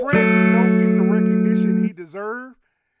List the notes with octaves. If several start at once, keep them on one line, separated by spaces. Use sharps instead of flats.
F#3 A3 A4